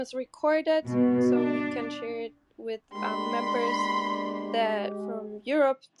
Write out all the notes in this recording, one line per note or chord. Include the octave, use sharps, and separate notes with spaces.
B2
D4
G#3 A#3 B3 D4 G4 B5 C6